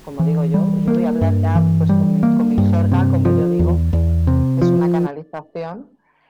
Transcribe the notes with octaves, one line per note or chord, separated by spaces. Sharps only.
E3
G3
A#3
G2
E3
G3
A#3
G2
C3
F3
E2
E2
C3
F3